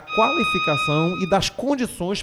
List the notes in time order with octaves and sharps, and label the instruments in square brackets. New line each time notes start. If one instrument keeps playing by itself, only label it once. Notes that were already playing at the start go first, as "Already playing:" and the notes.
[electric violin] D#6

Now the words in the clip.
qualificação e das condições